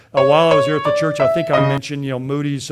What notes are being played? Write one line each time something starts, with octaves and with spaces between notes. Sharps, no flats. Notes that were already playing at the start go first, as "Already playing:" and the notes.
C#5
C#5
D5
E5
C#3 D#5